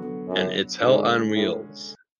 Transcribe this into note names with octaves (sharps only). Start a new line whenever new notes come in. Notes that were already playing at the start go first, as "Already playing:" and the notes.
Already playing: D3 F#3 B3 F#4
F#2
G#2 D3 G#3 C#4
A2